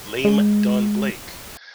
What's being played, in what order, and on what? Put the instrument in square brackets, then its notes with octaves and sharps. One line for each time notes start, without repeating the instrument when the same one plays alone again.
[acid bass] G#3